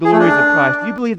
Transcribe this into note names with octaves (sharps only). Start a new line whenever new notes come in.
G#4
A3
D4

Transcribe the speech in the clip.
glories of Christ. Do you believe